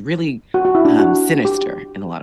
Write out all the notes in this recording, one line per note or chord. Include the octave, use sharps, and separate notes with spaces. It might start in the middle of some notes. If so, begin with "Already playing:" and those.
F#4
F#4
E4
D4
F#4
G4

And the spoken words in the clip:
really um, sinister in a lot